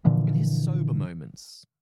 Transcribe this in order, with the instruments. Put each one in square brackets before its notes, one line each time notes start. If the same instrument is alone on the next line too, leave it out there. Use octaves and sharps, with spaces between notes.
[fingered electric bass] A#2 D3 E3 F3